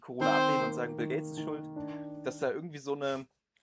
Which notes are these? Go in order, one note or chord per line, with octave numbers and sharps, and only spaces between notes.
D#3 C4 C5
A#3
D#3
D#3
D4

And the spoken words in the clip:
Corona ablehnen und sagen, Bill Gates ist schuld, dass da irgendwie so eine,